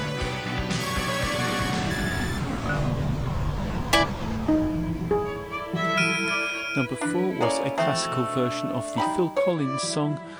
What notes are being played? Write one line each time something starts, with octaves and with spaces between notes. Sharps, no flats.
G4
C#6 G#6
F3 G#3 F#5
G#6 A6
B2 D3
E4 D5 G#5
D#4
G#4
F6 D7 D#7
D4
G#3 A#3 C#4 D5
G#3 A3 C4
D#4 G4 B5
C#5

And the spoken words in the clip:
Number four was a classical version of the Phil Collins song